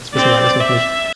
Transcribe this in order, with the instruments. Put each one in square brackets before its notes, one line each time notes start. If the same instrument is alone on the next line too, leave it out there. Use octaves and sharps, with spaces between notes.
[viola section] C4 [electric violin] D5
[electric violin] E5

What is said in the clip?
Das wissen wir alles noch nicht.